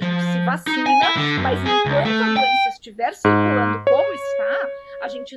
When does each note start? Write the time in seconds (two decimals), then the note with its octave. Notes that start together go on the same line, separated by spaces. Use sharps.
0.02 F3
0.67 D#4
0.86 G#5
1.03 E4
1.17 D3
1.37 F#2
1.66 G#4
1.86 C#2
2.05 A3
2.36 G5
3.25 G#2
3.87 C#5